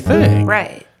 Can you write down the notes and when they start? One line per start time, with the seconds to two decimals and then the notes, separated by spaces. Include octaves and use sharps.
0.06 F#2
0.13 G#3
0.21 G#2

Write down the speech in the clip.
thing. Right.